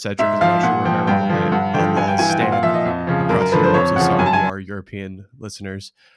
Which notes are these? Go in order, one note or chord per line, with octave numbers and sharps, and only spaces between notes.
G#2 E5
F3 F5
A#2 F#5
F3 G5
G2 G5
D3 F3
G2 F#5
D3 F3 G5
G2 G#5
G5
E3 G#5
G5
A#2 F#5
F5
F3 E5
D#5
F2
C#3 F3
F#2 A#4
A#4
D3 F3 B4
C5
F2 C#5
C#3 F3 F#5
F#2 G#5
A5
G#5